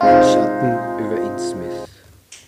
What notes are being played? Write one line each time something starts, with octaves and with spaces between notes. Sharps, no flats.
C3 G#3 D#4 F4 C5 D#5